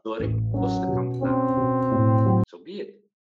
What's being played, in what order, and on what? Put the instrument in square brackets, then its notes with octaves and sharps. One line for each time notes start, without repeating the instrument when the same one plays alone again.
[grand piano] A1
[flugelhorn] F#3 [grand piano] C#4
[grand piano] B2
[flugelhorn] C4 [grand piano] C#4
[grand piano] B2
A2
F#3